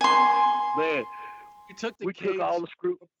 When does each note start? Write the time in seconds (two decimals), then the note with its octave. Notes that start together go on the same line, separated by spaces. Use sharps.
0.01 G#5 C6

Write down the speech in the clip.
man, you took the we cage took all the screws